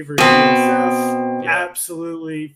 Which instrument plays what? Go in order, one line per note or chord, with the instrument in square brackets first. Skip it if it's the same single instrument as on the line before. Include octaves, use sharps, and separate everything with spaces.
[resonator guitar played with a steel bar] B2 C4